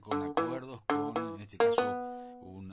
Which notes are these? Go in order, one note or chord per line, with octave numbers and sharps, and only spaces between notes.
D3
E3
D3
E3
A#3
B3